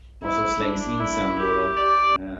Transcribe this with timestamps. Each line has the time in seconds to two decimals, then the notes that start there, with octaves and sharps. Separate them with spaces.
0.23 E4
0.62 D4
1.00 E4
1.39 G4
1.77 D5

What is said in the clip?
vad som slängs in sen då, då